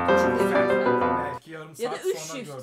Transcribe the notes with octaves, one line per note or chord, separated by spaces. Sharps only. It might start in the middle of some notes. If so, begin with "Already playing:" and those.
Already playing: F2
G3 C5
B2
G3
B2 D5
G3 C5
B2 B4
F2 B4